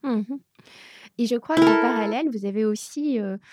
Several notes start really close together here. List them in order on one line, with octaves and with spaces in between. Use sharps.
E4 A#4 A4